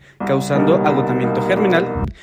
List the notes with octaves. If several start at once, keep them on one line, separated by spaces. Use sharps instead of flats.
C2
B2 G3 A#3 D#4
C2
B2 G3 A#3 D#4
C2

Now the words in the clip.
causando agotamiento germinal